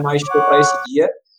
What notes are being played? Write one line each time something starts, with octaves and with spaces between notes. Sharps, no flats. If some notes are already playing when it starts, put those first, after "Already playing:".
C#5 F#5 D6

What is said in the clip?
Mas foi para esse dia.